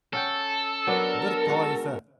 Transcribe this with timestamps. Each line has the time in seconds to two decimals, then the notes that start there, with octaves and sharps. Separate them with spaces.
0.13 C#4 A4 F#5 G5
0.87 F#3 B3 D4 A#4
1.47 G#3 F#4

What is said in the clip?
Bir toifa